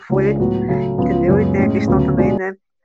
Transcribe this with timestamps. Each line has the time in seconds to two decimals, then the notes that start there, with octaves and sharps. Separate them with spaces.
0.10 C#2 C#3 G#3 D4
0.40 A2 F#3 B3 F#4
0.69 C#3 F#3 A3 C#4
0.98 C#2 C#3 F3 B3 F4
1.28 F#2 C#3 G#3 B3
1.58 A2 G#3 C#4
1.88 D2 C#3 F#3 B3
2.17 B2 G#3 D4 F4 G#4